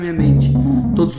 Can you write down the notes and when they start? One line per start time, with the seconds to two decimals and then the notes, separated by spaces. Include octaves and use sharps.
0.18 C#2 C#3 G#3
0.37 A#3
0.55 B3
0.65 C#4
0.75 B3
0.84 A#3
0.93 G#3